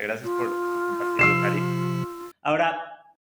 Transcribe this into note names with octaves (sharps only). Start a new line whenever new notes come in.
F4
C3 F3 E6 C7 E7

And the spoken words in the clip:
Gracias por, por compartirlo, Cari. Ahora,